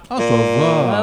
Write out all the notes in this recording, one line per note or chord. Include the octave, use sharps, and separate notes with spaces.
A#2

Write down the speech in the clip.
Ah, ça va.